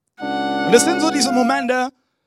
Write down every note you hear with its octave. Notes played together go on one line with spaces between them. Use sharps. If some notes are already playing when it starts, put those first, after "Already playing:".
C#2 D4 F#5
F5